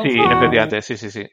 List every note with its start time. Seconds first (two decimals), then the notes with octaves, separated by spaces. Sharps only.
0.19 G#4
0.25 E2 F#4
0.43 D#3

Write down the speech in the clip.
Sí, efectivamente, sí, sí, sí.